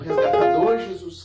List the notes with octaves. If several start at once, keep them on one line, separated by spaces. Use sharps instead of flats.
G#4
C5
F5
G#4
F4